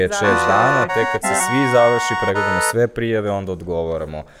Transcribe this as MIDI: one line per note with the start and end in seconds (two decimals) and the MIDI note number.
0.23 0.84 65
0.23 0.84 66
0.23 0.84 71
0.23 0.84 74
0.23 0.84 81
0.23 0.84 87
0.89 1.16 73
0.89 1.16 78
0.89 1.16 82
1.23 1.39 60
1.23 1.39 76
1.23 1.39 77
1.23 1.39 81
1.40 2.29 78
1.40 2.29 82
1.40 2.29 85
2.35 2.70 69
2.35 2.70 71
2.35 2.70 75
2.35 2.70 82